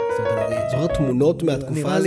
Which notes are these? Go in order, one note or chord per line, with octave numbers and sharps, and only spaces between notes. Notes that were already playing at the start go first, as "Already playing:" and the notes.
Already playing: A#4 C#5
B4
C#5
E5
D#5
D#5
E5
D#5
C#5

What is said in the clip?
זאת אומרת, אני זוכר תמונות מהתקופה נראה הזאת.